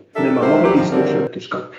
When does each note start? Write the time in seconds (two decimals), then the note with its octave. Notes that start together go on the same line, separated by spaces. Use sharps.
0.15 D4 G4 A4 A#4 E5
0.40 F#3 G#3 E4 G4 A#4 C5
0.63 D2 F#3 G3 G4
0.75 D#3 F3
0.90 D#2 D3 F#3 G3 C4 A#4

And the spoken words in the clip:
när mamma var distriktssköterska.